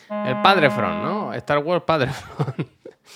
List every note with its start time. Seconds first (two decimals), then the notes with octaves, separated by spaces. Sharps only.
0.11 G#3